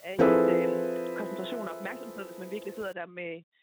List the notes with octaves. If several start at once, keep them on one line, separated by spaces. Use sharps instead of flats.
F3 C4 E4 G#4 A4 B4